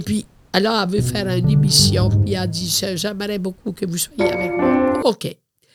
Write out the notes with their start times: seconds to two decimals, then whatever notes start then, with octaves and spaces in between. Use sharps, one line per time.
0.98 B2
1.44 D3
1.79 G2
2.01 G#2
4.19 F4 D5 C#7
4.59 C4 D4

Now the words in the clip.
puis, alors, elle veut faire une émission, puis elle a dit J'aimerais beaucoup que vous soyez avec moi. OK.